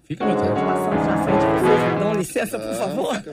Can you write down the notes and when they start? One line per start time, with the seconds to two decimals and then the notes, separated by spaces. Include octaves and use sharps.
0.21 G#2 D3 G#3 C#4 F#4
0.55 F#2 D3 G#3 C#4 F#4
0.91 D2 G#2 C#3 E3 G#3 D4
1.26 D2 A2 C#3 E3 G#3 D4
1.61 G#2 B2 E3 G#3
1.96 E3 G#3